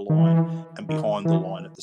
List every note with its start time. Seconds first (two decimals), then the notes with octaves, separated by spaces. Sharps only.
0.09 D#3
0.18 E3
0.89 D#3
1.25 E3